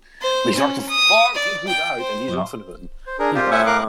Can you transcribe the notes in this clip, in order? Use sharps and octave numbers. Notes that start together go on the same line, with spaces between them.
C5
C#4
D#6
D5
G5
C5
C5
D4 G#4 A#4
C4 F4 G4 C5
C5 E5 F#5 G#5
A#4 F5 D6 F#6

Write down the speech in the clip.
Maar die zag er fucking goed uit. En die is ja. ook van hun. Ja.